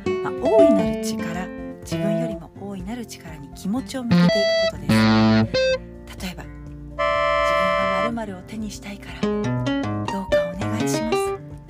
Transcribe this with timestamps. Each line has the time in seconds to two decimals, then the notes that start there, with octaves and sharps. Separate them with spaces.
0.06 F#4
0.45 E5
0.59 D4
0.79 A3
1.19 C4
1.92 E3
4.11 F3
4.29 E5
4.90 A2
5.55 C5
6.99 D5 E5 C6
9.23 G#3
9.44 B2
9.66 C#4
9.83 G#2
10.08 A#5
10.32 D5
10.61 G#2
10.80 C#3
10.94 D#4
11.12 G4